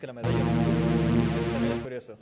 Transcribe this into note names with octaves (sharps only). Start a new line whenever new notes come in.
D2 A#2 E3